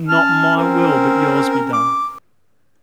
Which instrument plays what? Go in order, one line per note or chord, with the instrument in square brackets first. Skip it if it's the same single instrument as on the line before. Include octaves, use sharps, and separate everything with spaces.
[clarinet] C#4 [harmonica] A5 F6
[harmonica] C4 A#4
D6